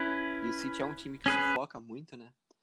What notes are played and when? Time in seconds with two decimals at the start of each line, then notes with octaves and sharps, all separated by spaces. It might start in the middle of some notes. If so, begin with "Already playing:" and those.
Already playing: C#4 E4 B4
1.26 C#4 G#4 B4